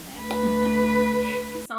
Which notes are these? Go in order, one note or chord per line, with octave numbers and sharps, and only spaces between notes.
D2 B4